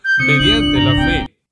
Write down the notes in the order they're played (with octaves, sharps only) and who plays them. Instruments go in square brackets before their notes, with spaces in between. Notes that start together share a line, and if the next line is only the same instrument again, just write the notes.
[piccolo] G6
[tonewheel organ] C#3 C4 D#6 [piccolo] C#7
[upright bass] G#1 C#2 [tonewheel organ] D4 [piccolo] F#7
[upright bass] G#2 C#3 [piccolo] A#5
[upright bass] C4 [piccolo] G5